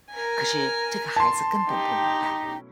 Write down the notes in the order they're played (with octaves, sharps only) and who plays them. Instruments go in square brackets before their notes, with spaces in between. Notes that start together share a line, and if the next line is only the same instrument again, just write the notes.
[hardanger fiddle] A#4 G#5
[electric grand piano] A5 C6
[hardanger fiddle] D#4 G4